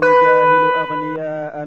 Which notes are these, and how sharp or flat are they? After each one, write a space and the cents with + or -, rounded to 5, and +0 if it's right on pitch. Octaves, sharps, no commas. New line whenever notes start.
B4 +10